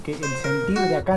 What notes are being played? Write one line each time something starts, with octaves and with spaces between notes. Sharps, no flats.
C5
A#4
F#4